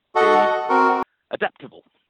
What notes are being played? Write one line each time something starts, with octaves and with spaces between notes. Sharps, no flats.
F#4 A4 D#5 F#5
C4 F#4 A#4